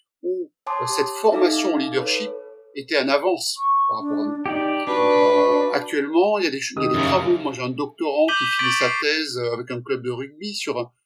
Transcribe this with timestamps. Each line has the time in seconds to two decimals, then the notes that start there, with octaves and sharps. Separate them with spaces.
0.66 C#5 G#5 A5 C6 D6 D#6
0.89 G4
1.32 D#4 A4 E5 F5 G#5 D6
1.99 A4 B4 C#5
3.58 C#6
4.00 D4
4.46 D#4 G4 D5
4.87 D4 F#4 B4
5.30 F#4
6.76 D#3 G4 D#6
6.94 F#2 C#3
8.28 D6 G6 B6 D#7 F#7 G7
8.59 C#6 A6 B6 D7 F#7
8.81 C7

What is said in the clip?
où euh, cette formation au leadership était en avance par rapport à nous. Mhm. Euh, actuellement, il y, a des, il y a des travaux. Moi, j'ai un doctorant qui finit sa thèse euh, avec un club de rugby sur